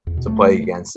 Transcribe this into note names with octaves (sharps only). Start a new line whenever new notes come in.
E2
B2
A3